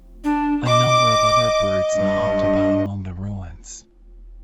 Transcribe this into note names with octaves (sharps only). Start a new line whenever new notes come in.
D4
D#5 D6
G2